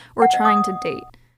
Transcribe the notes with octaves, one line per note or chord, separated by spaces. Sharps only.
F#5
D#5
D#6
D#6